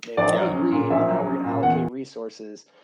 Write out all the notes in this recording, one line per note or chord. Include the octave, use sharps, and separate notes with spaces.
A#1 D5
F#3
C#4
A#2
A#1 E5
F#3
C#4
A#2
E2 F#5